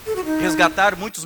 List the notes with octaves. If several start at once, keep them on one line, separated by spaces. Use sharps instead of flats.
A4
F#4
D#4